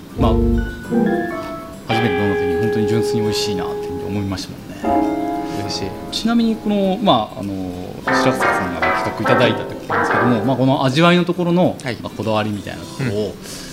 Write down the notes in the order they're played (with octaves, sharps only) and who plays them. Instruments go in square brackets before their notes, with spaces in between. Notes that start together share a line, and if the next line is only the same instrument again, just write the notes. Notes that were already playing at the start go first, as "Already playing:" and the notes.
[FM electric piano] G1 C#2 A#3 F4 A4
F#6
F3 G#3 A#3 B3 G#4 G5
E4 F4 F5 G#6 A6
E5 C#6
[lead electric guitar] G#4 G5
[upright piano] C#4 D#4 E4 G#4 F5
[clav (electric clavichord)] C3 B3 C4 A4
F#3 G3 A#3 D#4 F4
F#3 A3 B3 E4 B4
G1 F#3 A3 C4
D#3 E3 A3 A#3
G1 D#2 G3 A3 B3 G#4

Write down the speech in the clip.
まあ初めて飲んだ時に本当に純粋に美味しいなって思いましたもんね。嬉しい。ちなみにこの,、まあ、あの白坂さんがまあ企画いただいたということなんですけども、まあ、この味わいのところの、はい、まあ、こだわりみたいなところを、うん、ちょっ